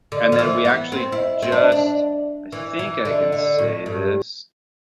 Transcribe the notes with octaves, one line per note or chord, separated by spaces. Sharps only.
D3
F3
E3
B3
C4
E4
C4
D4
D4
E3
E3
D3
D3
A2
G2